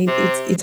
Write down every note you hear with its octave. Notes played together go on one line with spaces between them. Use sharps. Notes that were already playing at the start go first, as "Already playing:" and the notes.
C3